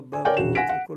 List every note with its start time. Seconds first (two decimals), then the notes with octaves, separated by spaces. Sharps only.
0.13 G#5
0.25 A#4 C#5 D5 G5 G#5
0.37 E1 A#1 F#4 E7
0.55 F#5 G#5 A#6 B6 D7
0.69 F#5